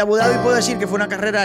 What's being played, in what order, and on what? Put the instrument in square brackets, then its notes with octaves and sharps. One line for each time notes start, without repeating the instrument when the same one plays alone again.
[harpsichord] B1 G4 G5 [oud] F3 F#3 F5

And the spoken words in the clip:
Abu Dhabi puedo decir que fue una carrera